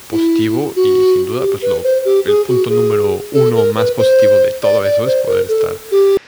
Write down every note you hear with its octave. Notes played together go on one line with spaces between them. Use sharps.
E4
F#4
G4
B4
C5
G4
G#4
F#4
G#4
A4
A#4
B4
C5
D5
D5
C5
A#4
A4
G4